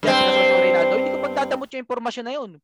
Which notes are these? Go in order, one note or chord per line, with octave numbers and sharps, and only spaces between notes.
G2 C4